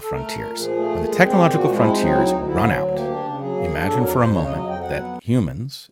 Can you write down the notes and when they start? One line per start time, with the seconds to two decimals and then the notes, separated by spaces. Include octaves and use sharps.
0.02 A4
0.13 A3 A#4
0.29 A#2
0.36 A#4
0.45 A#2
0.60 F3 G#4
0.76 A3
0.91 A#2
1.06 G#3 G#4
1.22 C4
1.31 G4
1.37 A#2
1.53 F3 F#4
1.69 G#3
1.77 E4
1.84 C4
2.00 F#3 D#4
2.15 D2 E4
2.24 D#4
2.31 D2
2.46 D3 E4
2.62 F#3
2.78 D2
2.94 A#3 G4
3.09 D4
3.26 C#3
3.40 F#3 G#4
3.56 A#3
3.72 D4
3.87 F#3 A4
4.02 F2 A#4
4.18 F2 C5
4.34 C#3 C#5
4.46 D#5
4.49 F#3
4.57 D#5
4.66 F2 G5
4.81 F#3 F#5
4.96 B3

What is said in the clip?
frontiers. When the technological frontiers run out, imagine for a moment that humans,